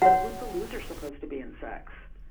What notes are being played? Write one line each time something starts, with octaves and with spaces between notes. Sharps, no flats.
F#4 C#5 F#5